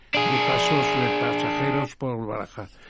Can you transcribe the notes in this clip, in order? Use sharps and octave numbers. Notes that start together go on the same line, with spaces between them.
D4 G#4